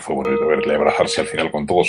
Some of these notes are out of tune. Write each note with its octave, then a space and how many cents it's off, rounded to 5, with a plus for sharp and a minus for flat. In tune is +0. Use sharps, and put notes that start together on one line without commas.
A#4 +0 D#6 +0